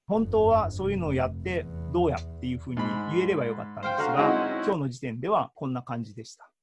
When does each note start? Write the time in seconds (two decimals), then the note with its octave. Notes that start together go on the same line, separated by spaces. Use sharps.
0.16 G1 F2
0.79 F1
1.43 E2
2.77 G#2 B5
3.83 C5 F5 G5
3.98 D3 F#4 F5 A#5
4.16 G#3 C4 C#4 D#4 E4 F#4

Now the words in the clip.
本当はそういうのをやって、どうやっていうふうに言えればよかったんですが、今日の時点ではこんな感じでした。